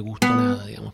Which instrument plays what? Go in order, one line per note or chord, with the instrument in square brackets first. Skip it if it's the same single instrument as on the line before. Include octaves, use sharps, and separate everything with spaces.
[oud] B3